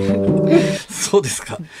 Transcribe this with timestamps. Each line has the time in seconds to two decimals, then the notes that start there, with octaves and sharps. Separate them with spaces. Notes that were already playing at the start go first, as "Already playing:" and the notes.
Already playing: G2
0.09 G3
0.27 D#3 F#3 G3